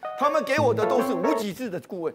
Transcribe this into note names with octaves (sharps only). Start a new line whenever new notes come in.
D#5 F#5
C#5 D5
A2
F4 A4 B4 C#5 E5 F5
C4 C5 C#5 G5 C6
A4 A#4 C#5 E5 A5 A#5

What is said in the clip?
他们给我的都是无给制的顾问。